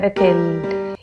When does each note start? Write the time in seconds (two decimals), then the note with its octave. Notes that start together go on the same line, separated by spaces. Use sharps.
0.16 G3 G4 A#4
0.63 G3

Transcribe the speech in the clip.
de que el